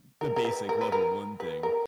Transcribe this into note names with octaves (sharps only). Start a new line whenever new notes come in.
A#4
A#4
B4
A#4
B4
A#4
B4
A#4